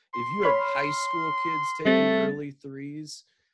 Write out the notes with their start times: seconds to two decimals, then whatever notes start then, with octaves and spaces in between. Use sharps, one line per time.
0.14 C6
0.43 C#5 B5 F6
1.85 G3 A3 C4 A6